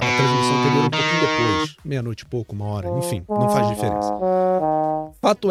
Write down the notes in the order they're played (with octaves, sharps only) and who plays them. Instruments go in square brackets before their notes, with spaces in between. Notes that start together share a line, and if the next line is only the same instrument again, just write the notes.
[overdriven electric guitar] B2
D#3
[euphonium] F3
G#3
G#2
F#3
D#3